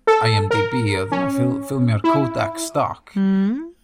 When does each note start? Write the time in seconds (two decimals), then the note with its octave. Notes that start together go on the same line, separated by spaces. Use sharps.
0.07 A4
0.51 A#4
1.12 C#4
2.04 E4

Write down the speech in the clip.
IMDb oedd nhw'n ffil, ffilmio'r Kodak stock mm.